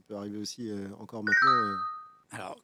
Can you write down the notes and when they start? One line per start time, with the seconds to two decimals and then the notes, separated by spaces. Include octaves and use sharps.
1.27 F#6
1.32 A#6
1.37 G6
1.42 E6
1.47 D#6